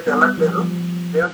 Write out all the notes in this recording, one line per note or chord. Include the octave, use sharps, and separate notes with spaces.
G3 B3
F3
G3
F3